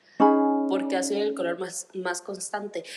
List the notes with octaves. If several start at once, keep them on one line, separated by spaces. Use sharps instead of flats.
C#4 D#4 G#4 B5